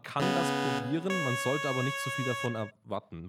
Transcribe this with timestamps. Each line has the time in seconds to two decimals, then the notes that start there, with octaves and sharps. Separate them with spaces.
0.20 C#3 B3
1.10 C#5